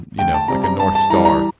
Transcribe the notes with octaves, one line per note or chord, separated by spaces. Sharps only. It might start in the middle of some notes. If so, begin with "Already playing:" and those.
D2 G5
A5
C3 G3 C4 A#5
A#5
G2 A5
A5
E3 G3 A#5
A#5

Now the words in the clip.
you know like a north star